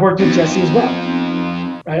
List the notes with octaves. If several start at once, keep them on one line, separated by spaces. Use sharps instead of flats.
F2 B3 C4 D#4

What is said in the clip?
worked with Jesse as well, right?